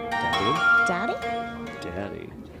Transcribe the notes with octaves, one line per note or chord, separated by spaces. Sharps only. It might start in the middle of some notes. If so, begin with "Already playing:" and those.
Already playing: A#3
G5 A#5
A#3 C#6 E6
D6 F6
A#3
A#3
C#4